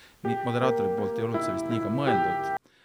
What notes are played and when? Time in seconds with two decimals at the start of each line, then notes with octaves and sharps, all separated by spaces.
0.25 G4
0.61 A#3
0.98 A#3
1.34 E4
1.71 E4
2.07 G4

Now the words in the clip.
nii moderaatori poolt ei olnud see vist nii ka mõeldud,